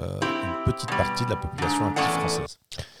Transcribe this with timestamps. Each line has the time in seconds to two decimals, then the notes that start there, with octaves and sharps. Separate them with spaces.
0.22 C4 E4 G4
0.88 B2 G3
1.58 G#2 D3
1.96 E2 A2 C#4 A4 D5 F#5